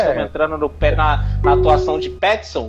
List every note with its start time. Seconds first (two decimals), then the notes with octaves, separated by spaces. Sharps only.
0.82 G1
1.44 F#4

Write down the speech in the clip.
estamos entrando no pé na, na atuação de Petson.